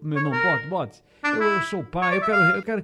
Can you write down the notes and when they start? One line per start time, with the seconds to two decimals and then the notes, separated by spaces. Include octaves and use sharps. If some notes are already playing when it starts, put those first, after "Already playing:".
0.16 C#5
0.32 A#4
1.24 D4
1.40 E4
2.02 C#5
2.11 D5
2.22 E5
2.32 F5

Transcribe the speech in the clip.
meu nome, bote, bote. Eu, eu sou o pai, eu quero, eu quero